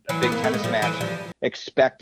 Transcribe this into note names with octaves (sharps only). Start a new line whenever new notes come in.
E3 F#3
B3
A#3
A3
G#3
F3 G3
E3 F#3
F3 G3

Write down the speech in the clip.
a big tennis match. Expect